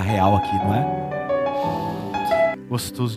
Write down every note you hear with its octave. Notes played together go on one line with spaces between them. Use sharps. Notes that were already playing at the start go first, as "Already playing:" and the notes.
G#5
G#5
G#5
E2 D3 F#3 F#5
D5
C#5
G#5
A1 G#2 E3 A5
G#5
E5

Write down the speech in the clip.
real aqui, não é? Gostoso